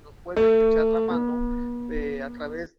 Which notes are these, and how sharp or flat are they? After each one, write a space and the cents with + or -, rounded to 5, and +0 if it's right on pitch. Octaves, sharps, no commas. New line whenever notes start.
A3 +25
B3 -40